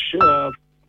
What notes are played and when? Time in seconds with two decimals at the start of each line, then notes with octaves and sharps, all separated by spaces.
0.21 E6